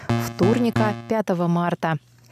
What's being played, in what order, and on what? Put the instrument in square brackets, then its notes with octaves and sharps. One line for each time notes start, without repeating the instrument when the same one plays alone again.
[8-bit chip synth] A#2
A#2
A#2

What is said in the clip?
вторника 5 марта.